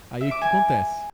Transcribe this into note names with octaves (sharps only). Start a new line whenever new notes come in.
E5
D6
G#5